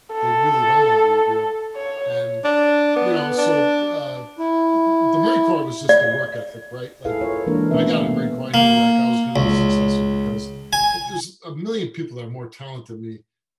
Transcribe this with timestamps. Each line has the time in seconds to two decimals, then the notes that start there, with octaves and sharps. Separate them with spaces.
0.14 A4
1.76 C#5
2.45 D4
2.96 B3
3.38 D4
4.39 E4
5.89 D5
7.05 E4 G#4 A4 B4 F5
7.21 F4 A#4 C#5
7.47 E3 G#3 A#3 D4 A#4
7.71 B2 A3 B3 C#4 B4 E5
7.90 F5
8.07 B3
8.54 A#3
9.36 C#2
10.73 G#5